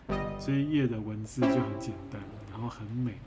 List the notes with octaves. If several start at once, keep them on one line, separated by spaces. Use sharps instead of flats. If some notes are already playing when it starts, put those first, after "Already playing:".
G1 G3 D#5
C4 C#4 E4 G4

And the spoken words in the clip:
这一页的文字就很简单，然后很美。